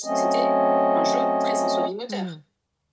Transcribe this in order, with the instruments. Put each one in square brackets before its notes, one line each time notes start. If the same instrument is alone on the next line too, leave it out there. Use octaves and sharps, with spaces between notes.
[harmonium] F#3 A3 C4 C#4 D#5